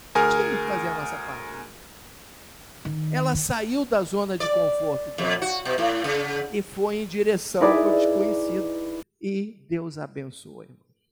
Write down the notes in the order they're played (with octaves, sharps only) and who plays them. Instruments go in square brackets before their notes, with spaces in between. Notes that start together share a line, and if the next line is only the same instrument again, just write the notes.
[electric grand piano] D2 G#4 A#4 G#5 F6
[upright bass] D#3
[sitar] D5
F2
F#4
B2
A2
C#3
[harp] D#4 E4 G#4 B4 D5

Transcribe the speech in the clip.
Nós temos que fazer a nossa parte, irmão. Ela saiu da zona de conforto dela e foi em direção ao desconhecido. E Deus abençoou, irmão.